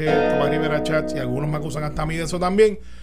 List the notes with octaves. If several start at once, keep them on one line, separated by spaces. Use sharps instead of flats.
F#3 B3 D#4 A4 D#5 F5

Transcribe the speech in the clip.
eh, Tomás Rivera Chats y algunos me acusan hasta a mí de eso también.